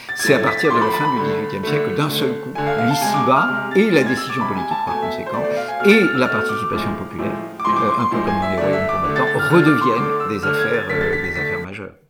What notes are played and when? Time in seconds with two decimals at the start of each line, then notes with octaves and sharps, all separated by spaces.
0.09 A6
0.19 G#6
0.24 A2 F3 A3 A6
0.36 A6
0.47 B6
0.59 A6
0.65 D6
0.69 A2 F3 A3 C6
0.82 B5
0.94 B5
1.05 B5
1.16 D3 A3
1.63 D3 A3
2.09 D3 A3
2.55 D3 A3 G#5
2.67 F5
2.78 F5
2.91 A5
3.01 C3 G#3 G#5
3.14 D6
3.36 F6
3.48 C3 G#3
3.71 A6
3.94 C3 A6
3.99 G#3
4.06 G#6
4.17 E6
4.30 D6
4.40 C3 G#3 B5
4.57 G#5
4.71 A5
4.87 B2 A3 G#5
5.02 E5
5.26 C5
5.33 B2 A3 D5
5.44 D5
5.57 F5
5.68 G#5
5.80 B2 A3 F6
5.91 A6
6.03 F6
6.15 E6
6.26 B2 A3 F6
6.49 D6
6.73 A2 F3 G#3
7.18 A2 F3 G#3
7.60 D6
7.65 A2 F3 G#3 C6
7.76 D6
7.88 C6
8.00 C6
8.11 A2 F3 G#3
8.27 G#5
8.42 E5
8.58 D3 A3 D5
8.73 E5
8.89 D6
9.04 D3 A3
9.16 A6
9.27 A6
9.39 F6
9.50 D3 A3 F6
9.66 D6
9.81 C6
9.96 D3 A3 D6
10.20 E6
10.43 D3 A3 F6
10.59 G#6
10.74 A6
10.89 D3 A3 B6
11.01 A6
11.13 B6
11.24 B6
11.36 D3 A3 B6